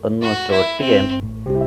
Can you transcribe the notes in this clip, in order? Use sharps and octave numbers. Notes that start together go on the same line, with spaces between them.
F#4
E4
C4